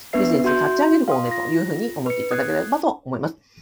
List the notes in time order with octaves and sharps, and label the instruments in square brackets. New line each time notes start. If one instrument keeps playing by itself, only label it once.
[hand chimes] B3 D4 B4 E5 C7
F#4 E5 C6 G6
F5 C6 D#6
F4 A#6
B4 C#7
D#6 F#6 G#6 C7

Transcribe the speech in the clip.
ビジネス立ち上げる方ねというふうに思っていただければと思います。